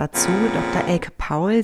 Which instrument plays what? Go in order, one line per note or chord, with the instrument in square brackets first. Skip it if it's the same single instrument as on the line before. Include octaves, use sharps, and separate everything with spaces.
[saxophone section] F2 A#2 C#3 B3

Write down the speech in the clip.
dazu, Dr. Elke Paul.